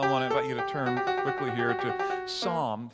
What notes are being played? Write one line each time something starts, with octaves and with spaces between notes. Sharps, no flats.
G4
A4
G4
F#4
G4
F#4
G4
F#4
G4
F#4
G4
F#4
G4
F#4
G4
F#4
A#3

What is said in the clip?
I want to invite you to turn quickly here to Psalm